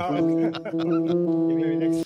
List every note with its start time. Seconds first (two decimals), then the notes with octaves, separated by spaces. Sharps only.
0.09 D3
0.19 E3
0.73 E3
0.87 F3
0.90 E3
1.09 F3
1.27 E3
1.81 E3